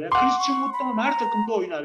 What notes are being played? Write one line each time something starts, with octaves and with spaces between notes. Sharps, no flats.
F#5 C6 D6
C#6
B5
A#5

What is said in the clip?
Ya Christian Wood tamam her takımda oynar.